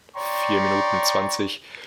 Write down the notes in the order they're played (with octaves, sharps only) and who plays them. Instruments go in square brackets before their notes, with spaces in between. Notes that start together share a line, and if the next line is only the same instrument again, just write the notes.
[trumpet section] C#5 D5 G5 A#5 C6 C#6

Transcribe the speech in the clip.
vier Minuten 20.